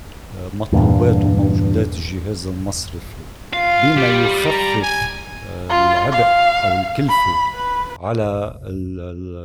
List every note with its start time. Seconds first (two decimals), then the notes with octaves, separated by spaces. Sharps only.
0.72 E2 G2 A#2
3.53 F4 F5
3.97 G3
4.45 A#5
4.83 G#5
5.69 F4
6.12 F5
7.08 B5
7.51 B4